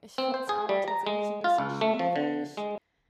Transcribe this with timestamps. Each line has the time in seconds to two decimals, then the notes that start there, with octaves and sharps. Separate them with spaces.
0.18 C4
0.34 C5
0.49 G#4
0.69 G3
0.88 A#5
1.07 G#3
1.44 F4
1.58 C#2
1.81 A3
1.99 F3
2.16 D3
2.57 G#3